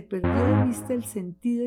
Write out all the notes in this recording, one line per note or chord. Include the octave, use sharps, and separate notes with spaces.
F2
F#2
G#2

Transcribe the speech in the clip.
perdió de vista el sentido